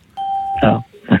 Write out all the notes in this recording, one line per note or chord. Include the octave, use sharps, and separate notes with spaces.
G5